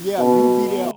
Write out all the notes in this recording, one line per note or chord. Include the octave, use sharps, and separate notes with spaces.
B2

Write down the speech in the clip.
you. yeah, you'll be there Mhm.